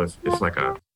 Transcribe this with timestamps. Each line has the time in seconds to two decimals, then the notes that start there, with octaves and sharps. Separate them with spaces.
0.23 F4
0.60 G4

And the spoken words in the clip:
if, if like a,